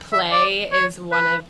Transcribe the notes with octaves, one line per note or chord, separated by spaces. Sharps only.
E5
D5
C#5
B4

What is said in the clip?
play is one of